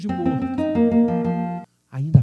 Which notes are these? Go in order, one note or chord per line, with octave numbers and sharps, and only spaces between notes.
C4
C4
C4
D#4
A#3
A#3
F3
F3